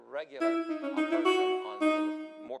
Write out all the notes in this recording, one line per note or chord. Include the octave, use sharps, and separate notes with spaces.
E4
D#4
C#4
D#4
E4
F#4
D#4